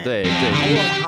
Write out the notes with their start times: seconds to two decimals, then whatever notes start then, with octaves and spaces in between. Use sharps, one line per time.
0.24 F2
0.54 D3
0.76 G4